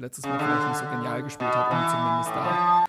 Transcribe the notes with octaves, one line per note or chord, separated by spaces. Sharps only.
C#3
D3
B2
E3
A2
F3